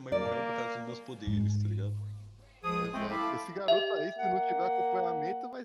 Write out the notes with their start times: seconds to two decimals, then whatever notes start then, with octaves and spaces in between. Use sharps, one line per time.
0.12 A#3 D5
1.27 G#2
2.64 C#2 F3 G#4 D#6
2.93 G#3 A3 C4
3.11 E4 A4 F5 A5 B5 D6
3.68 G4 E5
4.18 A#3 F#5